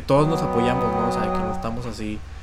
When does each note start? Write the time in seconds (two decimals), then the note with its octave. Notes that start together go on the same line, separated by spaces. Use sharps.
0.17 F#3 B3 D#5 G5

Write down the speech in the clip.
todos nos apoyamos, ¿no? O sea, de que no estamos así